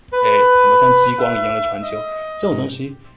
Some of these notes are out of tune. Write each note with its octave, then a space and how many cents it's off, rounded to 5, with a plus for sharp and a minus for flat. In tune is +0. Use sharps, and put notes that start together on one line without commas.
B4 +15
E5 +30
D#5 +15